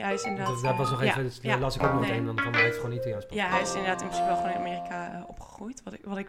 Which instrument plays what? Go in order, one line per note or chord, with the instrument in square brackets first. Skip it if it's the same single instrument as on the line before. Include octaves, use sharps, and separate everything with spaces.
[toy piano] A#4
G5
C6
A5
D#6
[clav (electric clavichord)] F2 C#3 [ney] C#4
[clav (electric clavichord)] C#4
[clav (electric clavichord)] D4 E4 B4 [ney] A#4
[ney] C5
[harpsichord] C2 [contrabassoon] F2 [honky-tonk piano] C5 A#5 D6
[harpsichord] F4 A4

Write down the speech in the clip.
Hij is inderdaad, daar was nog even, ja, dus ja. daar las ik ook nog het een en ander van, maar hij heeft gewoon Italiaans paspoort. Ja, hij is inderdaad in principe wel gewoon in Amerika opgegroeid, wat ik, wat ik